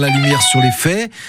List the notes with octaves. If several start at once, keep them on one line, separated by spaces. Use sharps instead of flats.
G5
F5
E5
B5
F#5